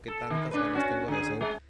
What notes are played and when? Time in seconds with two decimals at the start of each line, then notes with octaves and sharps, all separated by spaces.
0.08 A4
0.30 D#3
0.51 C#3 D4 B4
0.75 C#4 F#4
1.08 D3 G#4
1.41 G#3